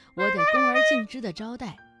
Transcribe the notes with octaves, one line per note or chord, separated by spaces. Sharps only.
C5
D5
D#5
D5
D#5